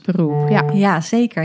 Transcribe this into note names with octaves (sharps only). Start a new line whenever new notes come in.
D3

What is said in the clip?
beroep. Ja, ja zeker.